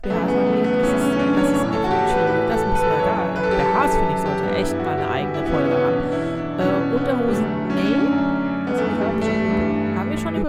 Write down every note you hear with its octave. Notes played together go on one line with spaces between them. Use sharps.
B3
F#2 C#3 E3 A3
B3
A3
B3
F#2 C#3 E3 C#4
C#4
C#4
D4
C#5
A2 E3 C#5
A4
F#4
G4
B4
A2 E3 B4
A4
B4
A4
B4
F#2 E3 C#5
B4
A4
G4
A4
F#2 E3
A4
G4
G2 E3 B3
E4
F#4
G4
G2 E3
E4
B3
C#4
B3
C#4
E2 B2 D4
E4
D4
E2 B2 C#4
B3
G3
F#2 D3 A3
C#4
D4
C#4
F#2 D3
B3
G2 E3 A3
G3
A3
G3
G2 E3
E3